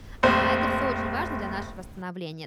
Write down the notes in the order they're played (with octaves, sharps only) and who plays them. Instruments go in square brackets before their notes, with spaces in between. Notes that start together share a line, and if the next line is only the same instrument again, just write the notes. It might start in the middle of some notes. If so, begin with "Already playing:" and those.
[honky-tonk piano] F1 A#1 C5